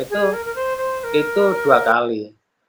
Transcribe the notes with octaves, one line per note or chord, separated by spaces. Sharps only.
G#4
A#4
A#4
C5
C5
C5
A#4